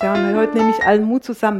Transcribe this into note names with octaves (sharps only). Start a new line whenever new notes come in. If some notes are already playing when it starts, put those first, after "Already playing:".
E5
F4
D4
A4
A#6